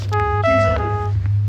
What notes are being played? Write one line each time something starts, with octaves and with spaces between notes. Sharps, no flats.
G#4
E5
G#4